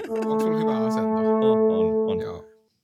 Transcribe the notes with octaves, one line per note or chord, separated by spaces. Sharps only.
A3 A4